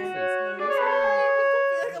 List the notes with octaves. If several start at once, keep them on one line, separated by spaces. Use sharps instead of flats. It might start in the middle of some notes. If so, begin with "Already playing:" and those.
Already playing: F#4
C#5
G#4 D5
C#5
A4 B4
C#5
G#4